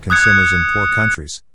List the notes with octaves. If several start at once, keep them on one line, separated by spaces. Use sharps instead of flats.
D#6 F#6 G#6 C#7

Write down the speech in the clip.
consumers in poor countries,